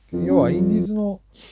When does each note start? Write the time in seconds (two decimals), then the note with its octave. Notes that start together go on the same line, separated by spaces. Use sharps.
0.13 F2
0.26 F#2
0.39 F2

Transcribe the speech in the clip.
要はインディーズの